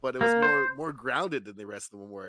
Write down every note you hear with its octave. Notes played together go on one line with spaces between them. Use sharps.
A#3
C5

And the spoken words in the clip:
but it was more more grounded than the rest of them were.